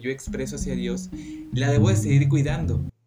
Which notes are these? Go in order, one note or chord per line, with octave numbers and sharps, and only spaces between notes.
G#3
F#3
D#4
B2
G#2
C#3
A#3
F2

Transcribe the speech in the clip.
yo expreso hacia Dios, la debo de seguir cuidando.